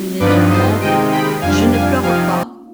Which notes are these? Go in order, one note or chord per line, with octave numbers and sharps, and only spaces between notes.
G2 D3 F3 B3 D#4 B4 D5
C5 D#5
C3 D#3 G#3 C4 D#4 D#5 G5
G5 B5
F2 C3 G3 D4 F5 G#5
F5 G#5
C3 F3 C4 D#4 F5 G#5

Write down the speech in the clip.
légèrement. Je ne pleure pas,